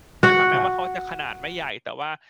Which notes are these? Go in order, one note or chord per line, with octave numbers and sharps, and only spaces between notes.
F#4 F#5